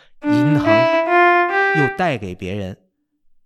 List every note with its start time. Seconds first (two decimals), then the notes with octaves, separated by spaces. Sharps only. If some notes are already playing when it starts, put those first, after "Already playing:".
0.23 D4
0.65 E4
1.07 F4
1.50 G4